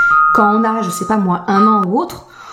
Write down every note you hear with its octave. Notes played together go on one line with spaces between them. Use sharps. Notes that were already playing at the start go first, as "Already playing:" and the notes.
Already playing: F6
D#6
D#6